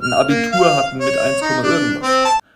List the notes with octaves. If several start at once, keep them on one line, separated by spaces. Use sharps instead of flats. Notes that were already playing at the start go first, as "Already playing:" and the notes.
F6
A#3
F5
C#5
D#4
D4
C4
A5